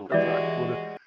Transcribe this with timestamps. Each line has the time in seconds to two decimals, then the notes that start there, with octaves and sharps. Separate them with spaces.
0.12 E3 G#3 F#4 G4 D5 E5